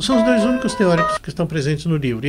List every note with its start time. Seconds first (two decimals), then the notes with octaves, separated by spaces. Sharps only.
0.12 E4
0.40 C5
0.69 B4
0.97 D#5